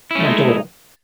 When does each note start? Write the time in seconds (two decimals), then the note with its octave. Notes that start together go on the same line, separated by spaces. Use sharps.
0.11 E4
0.15 C#4
0.20 A3
0.25 G#3
0.29 D#4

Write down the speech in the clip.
my daughter.